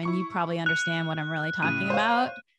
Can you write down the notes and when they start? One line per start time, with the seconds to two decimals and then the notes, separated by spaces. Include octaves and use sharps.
0.03 E4 C#6 C#7
0.66 F#6 C#7 F7
1.63 A2 C#3 D#7
1.90 C5 C#5 F5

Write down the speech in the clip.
And you probably understand what i'm really talking about.